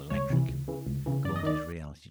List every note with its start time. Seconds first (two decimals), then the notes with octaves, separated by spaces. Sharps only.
0.10 C#2 C#5
0.30 C3 E3
0.49 C#2
0.68 C#3 E3
0.87 C#2
1.06 C#3 E3
1.25 F#2 D5
1.36 D#5
1.43 D#3 D5